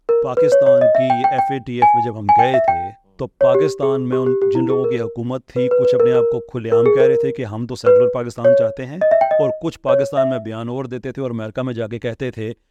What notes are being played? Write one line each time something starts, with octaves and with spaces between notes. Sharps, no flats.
A#4
B4
C#5
C#5
D#5
E5
G5
G5
G5
G#5
G#5
G5
E5
G5
C#5
G4
G#4
G4
G4
G4
E4
G#4
A#4
B4
B4
B4
A#4
A#4
A#4
G#4
A#4
B4
C#5
D#5
E5
G5
D#5
C#5
E5